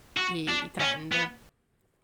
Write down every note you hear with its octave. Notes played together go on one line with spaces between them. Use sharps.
F#4
D4
C#4
B3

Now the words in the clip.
i, i trend.